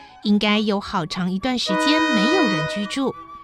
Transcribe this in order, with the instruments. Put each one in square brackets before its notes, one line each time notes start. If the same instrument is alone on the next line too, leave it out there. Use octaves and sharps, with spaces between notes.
[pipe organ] D#4 [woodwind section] B4 [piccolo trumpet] D#5